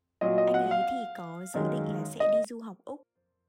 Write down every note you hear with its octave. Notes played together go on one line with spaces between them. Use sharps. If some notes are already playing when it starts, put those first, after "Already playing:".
A#2 F#3 D#5
D#5
F#5
F5
F#2 D#3 G#3
D#5